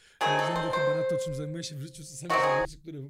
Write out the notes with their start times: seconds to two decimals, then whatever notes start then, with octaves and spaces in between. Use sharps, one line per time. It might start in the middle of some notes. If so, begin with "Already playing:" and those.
0.21 D#3 F#3 A3 C4 G#4
0.39 A4
0.55 C5
0.73 C5
2.30 D#3 F#3 C4 F#4
2.43 G#4